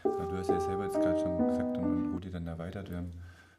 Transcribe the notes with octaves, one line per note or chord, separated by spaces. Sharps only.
G4
G4
D#4
B3
D4